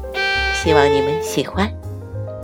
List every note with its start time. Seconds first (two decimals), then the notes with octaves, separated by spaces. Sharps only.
0.15 G4
0.66 A4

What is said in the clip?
希望你们喜欢。